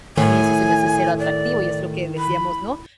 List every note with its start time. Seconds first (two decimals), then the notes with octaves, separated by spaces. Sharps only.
0.17 A2 D#3 G#5
1.19 D5
2.18 B5